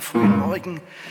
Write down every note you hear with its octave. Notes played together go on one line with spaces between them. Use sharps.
A#2
G2